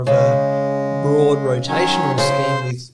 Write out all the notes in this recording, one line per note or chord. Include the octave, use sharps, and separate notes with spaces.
C#3 G#3
D#3 F#3 C#4
C#3 C5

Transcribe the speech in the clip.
of a, broad rotational scheme with